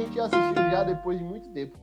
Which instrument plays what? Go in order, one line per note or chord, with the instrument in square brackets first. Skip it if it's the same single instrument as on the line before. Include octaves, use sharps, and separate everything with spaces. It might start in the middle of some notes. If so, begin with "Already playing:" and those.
Already playing: [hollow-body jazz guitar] D#2 D#3 G3 A#3
F4
F4